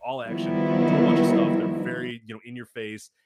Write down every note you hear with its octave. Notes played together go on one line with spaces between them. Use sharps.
D#3 F3 G3 B3 E4